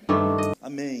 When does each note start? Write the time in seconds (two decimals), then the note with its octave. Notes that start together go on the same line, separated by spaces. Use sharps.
0.09 G2 D#3 A3 D4
0.38 D#5